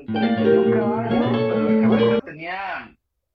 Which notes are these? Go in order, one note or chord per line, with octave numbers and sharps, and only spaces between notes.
A2
G5
A#3 D5 F5
A2 C#5
G4 A#4
A2
A#2
A#3
A#2
A#3 C#5
A#2 D5
A4 C#5
A#2
A3
A3
A#2
C#5
A3 A#4 D5